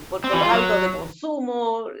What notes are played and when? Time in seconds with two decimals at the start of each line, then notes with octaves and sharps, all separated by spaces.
0.24 C4
0.33 E3
0.42 F4
0.52 F#3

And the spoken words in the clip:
por, por, los hábitos de consumo,